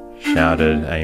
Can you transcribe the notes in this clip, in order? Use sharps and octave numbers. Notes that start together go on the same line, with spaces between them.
D4
C4
A#3